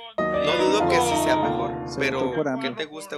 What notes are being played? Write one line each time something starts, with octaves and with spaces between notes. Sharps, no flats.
D#2 D#3 F#3 D#5
D5
B4
D#4
F2 D3 F3 F4
D#4
D#4
F1 D#2 D3 F4